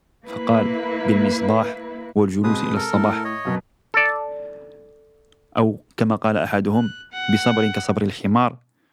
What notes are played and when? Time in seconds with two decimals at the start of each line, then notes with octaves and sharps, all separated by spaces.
0.25 A#3 E4 B4
2.44 B2 G#3 C4 B4 D#6
2.76 A4 A#4
2.93 A2
3.24 C#5 D#5
3.45 F#2 B2 F#3
3.94 A4 D5
6.75 F#6
7.12 F#5